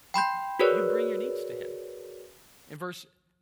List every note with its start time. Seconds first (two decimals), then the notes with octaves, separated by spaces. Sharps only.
0.14 G5 B5 C6 G6
0.59 F#4 G#4 A#4 B4 C#5 D5